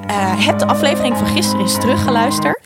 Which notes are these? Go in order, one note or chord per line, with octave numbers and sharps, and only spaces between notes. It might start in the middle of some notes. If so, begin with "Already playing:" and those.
Already playing: G2
G#2
G#2 D5
D#5
D5
C4 D#5
D5
D#5
G#2 G#5
C4 B5
G#2 B5
D#3 C6
C6
D#3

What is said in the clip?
heb de aflevering van gisteren eens teruggeluisterd.